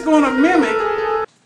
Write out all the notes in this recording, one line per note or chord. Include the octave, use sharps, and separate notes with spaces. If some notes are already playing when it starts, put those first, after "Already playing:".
Already playing: A#4
A#4
A#4
B4
A#4
A4
G#4
A4